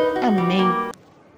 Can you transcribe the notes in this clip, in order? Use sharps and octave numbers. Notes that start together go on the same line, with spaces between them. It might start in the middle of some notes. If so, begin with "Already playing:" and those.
Already playing: D#4 B4
F#4
G3
A#3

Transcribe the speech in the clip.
Amém.